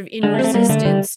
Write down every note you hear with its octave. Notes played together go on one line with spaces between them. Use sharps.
D3 G#3
A3
C4
A3
G3 A#3
D3 A3
D3 G3